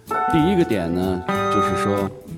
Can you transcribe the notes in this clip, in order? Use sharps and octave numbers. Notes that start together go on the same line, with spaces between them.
A4 F#5
G3 D#6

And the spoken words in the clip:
第一个点呢，就是说，